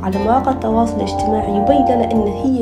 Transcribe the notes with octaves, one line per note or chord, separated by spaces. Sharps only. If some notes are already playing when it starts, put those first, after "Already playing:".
D3 A5
D3
D3
G3
G#5
F3 A5
G#5
A#2 G5
A#2 A5
G#3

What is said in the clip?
على مواقع التواصل الاجتماعي يبين لنا أن هي